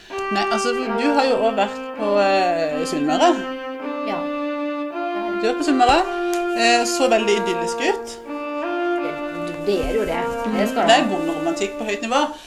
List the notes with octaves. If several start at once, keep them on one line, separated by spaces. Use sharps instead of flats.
G4
A#3
C4
D4
C4
C4
D4
F4
G4
F4
A#3
D4
F4
D4
C4
A#3
C4
D4